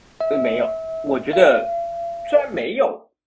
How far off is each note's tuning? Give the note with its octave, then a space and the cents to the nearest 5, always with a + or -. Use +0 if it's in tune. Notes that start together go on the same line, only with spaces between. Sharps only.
E5 -30
F5 -45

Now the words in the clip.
没有。我觉得虽然没有